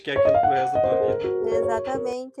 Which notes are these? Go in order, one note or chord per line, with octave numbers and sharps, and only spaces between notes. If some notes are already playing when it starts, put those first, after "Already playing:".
C#5
D#5
F5
F#5
D#5
C5
A#4
G#4
A#4
F#4
G#4
C#5
C#5
A#4